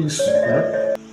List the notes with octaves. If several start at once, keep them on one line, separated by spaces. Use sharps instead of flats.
C#5
D5
D#5
F4 A4 C#5 D5 E5
C#5 D#5